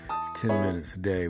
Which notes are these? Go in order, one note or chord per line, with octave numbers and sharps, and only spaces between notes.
A5 D#6
B3 E4 G#4 C#5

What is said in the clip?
10 minutes a day.